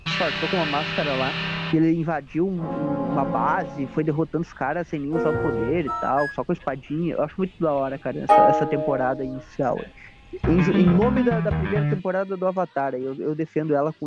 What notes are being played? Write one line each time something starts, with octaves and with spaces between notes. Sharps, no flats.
E3 G3
A1 E3 F3 A3 C4 C#4
B3 F4 A#4 F5
A#1 D#2 A#2
E4 F5 A#5 E6
G#6
D#4 A#4 D#5 G#5
B1
D3
G3
F#1
C#2
B3
E3
D#2
G2
D3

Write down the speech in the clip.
disfarçou com uma máscara lá, e ele invadiu um- um- uma base, foi derrotando os caras sem nem usar o poder e tal, só com a espadinha. Eu acho muito da hora, cara, essa, essa temporada inicial. Em, ju- em nome da, da primeira temporada do Avatar, eu, eu defendo ela com